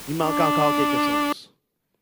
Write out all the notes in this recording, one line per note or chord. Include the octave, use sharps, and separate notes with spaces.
D4